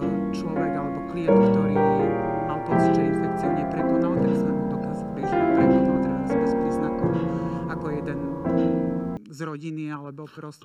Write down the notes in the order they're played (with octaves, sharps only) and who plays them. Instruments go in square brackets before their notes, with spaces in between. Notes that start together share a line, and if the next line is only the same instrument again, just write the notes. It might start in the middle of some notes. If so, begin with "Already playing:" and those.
Already playing: [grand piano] G2 E3 A#3 C#4 F4
C#4 F4
C2 A#2 G3 A#3 A#4 C#5
G4 A#4
F4 G#4
F2 C3 F3 G#3 E4 G4
C#4 F4
C4 E4
E2 C#3 G3 A#3
G4
F4
E4
C#4
C#2 C#3 G3 C4
A#3 C#4
E2 C#3 F3
F2 E3 A#3 C4 E4